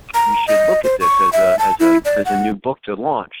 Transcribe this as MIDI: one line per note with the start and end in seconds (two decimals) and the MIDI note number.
0.14 0.45 82
0.48 0.80 75
0.84 0.96 72
1.01 1.30 85
1.33 1.58 76
1.59 1.74 81
1.80 1.98 64
2.05 2.22 74
2.25 2.47 78